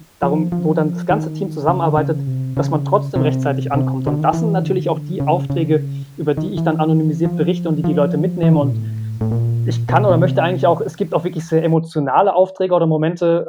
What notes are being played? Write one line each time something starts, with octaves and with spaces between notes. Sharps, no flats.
F3
F3
D#3
C#3
D3
C#3
C3
C#3
C3
C3
D3
D#3
E3
D3
C#3
D3
C#3
C#3
D#3
E3
F3
E3
F3
E3
D3
B2
A2
A2
A#2
B2
B2
C3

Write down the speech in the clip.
darum, wo dann das ganze Team zusammenarbeitet, dass man trotzdem rechtzeitig ankommt. Und das sind natürlich auch die Aufträge, über die ich dann anonymisiert berichte und die die Leute mitnehmen. Und ich kann oder möchte eigentlich auch, es gibt auch wirklich sehr emotionale Aufträge oder Momente,